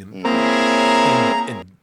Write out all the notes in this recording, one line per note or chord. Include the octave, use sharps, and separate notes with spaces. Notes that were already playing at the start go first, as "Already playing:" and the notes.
A#3 C4 E4 G#4 C#5 A#5